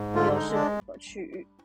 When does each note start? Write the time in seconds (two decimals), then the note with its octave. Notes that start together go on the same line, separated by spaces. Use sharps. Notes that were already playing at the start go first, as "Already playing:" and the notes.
Already playing: G#2
0.15 D3 F4
0.35 D#4
0.41 G#3
0.54 D4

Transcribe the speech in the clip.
不优势的一个区域，